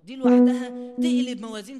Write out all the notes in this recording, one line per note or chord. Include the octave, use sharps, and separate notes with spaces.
B3
B3